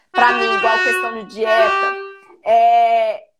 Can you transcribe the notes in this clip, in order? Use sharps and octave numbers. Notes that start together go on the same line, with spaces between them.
F#4
G4
G4
G4
F#4
F#4
G4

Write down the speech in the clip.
para mim, igual questão de dieta. É,